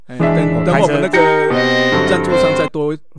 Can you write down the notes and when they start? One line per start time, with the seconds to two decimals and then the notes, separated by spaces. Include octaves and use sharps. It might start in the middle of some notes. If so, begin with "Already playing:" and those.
0.20 E3 G#3 D4 E5
1.13 D#4 G4 G6 A#6 C#7
1.50 B2 C4 D#5
1.92 G2 D3 F#3
2.28 C4 C5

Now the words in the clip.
哎，等等我们那个赞助商再多